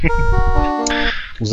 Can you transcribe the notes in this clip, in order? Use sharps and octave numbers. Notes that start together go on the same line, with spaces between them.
A#4
F#4
D4
A#3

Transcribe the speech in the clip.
Vous